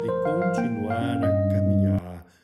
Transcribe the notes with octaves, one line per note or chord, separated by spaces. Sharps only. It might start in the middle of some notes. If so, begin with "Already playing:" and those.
Already playing: F3 A#4
C5
G1
F5
F3
F5
A#3 G5
G2
F5
C#4
G2 D#5
G2
G2